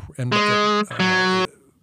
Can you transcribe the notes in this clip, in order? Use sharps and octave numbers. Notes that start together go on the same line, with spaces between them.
G#3
F#3